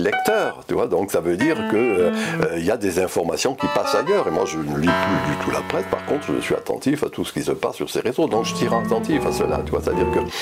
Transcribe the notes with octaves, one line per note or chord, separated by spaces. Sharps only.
F#5
D#4
A3
G4
A3
E3
D5 A5 B5 E6
C#4 D5 A5 D#6
C5 B5
G4
F#2 E5 B5 E6 G6
G#1 F3 G#3 A3 C#6
A#6
C#2 B2 F#3 G3 B3 G#5
D#2
B1 E2 F3 F#3 A#3 A5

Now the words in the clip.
lecteurs, tu vois. Donc, ça veut dire que euh, euh, il y a des informations qui passent ailleurs. Et moi, je ne lis plus du tout la presse. Par contre, je suis attentif à tout ce qui se passe sur ces réseaux. Donc, je tire attentif à cela. C'est-à-dire que,